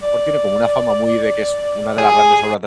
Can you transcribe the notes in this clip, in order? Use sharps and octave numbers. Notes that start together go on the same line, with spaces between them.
D5
G#4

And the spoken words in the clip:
mejor tiene como una fama muy de que es una de las grandes obras de